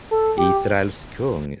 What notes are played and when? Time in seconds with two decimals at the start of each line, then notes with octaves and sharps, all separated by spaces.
0.11 A4
0.38 G4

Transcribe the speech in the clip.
Israels kung